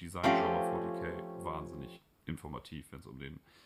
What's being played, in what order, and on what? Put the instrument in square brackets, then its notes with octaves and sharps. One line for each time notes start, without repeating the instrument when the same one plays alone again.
[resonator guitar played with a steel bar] F3 A3 C4 C#4 F4 G4